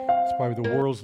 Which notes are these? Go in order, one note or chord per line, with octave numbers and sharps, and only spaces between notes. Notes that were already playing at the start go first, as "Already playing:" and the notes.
Already playing: C4
F5
A#3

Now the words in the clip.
It's probably the world's